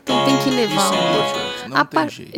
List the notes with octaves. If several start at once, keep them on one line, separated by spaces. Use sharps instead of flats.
C#2 C#3 G#3 C#4
A#4
G#4
C#4
C#2 C#3 G#3 B3
C#4
B3